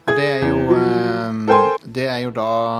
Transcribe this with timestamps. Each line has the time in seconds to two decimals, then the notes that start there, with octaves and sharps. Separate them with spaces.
0.08 G#4 G#6
0.42 E2
0.69 F3 F#3
1.48 A4 A#4 C5 G5 G#5 C6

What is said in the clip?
Og det er jo ehm, Det er jo da